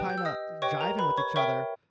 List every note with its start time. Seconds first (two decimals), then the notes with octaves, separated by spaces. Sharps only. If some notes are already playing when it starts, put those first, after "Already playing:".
Already playing: G4 B4 G5
0.10 G6
0.18 E6
0.25 D#5 D#6
0.62 G4 B4 C#5 D#5 G5 C#6
0.81 A#4 A#5
0.99 B4 B5
1.17 C#5 C#6
1.36 A#4 C#5 E5 G5 C#6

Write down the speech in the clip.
kind of jiving with each other,